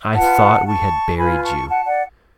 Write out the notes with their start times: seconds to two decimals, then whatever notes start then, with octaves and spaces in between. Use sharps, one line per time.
0.14 F4 B4 F#5 A5
0.66 A5 C#6
1.16 F4 B4 G#5 B5
1.38 B5
1.43 A5 C#6
1.69 F#5 A5
1.85 D5 F#5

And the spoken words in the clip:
I thought we had buried you.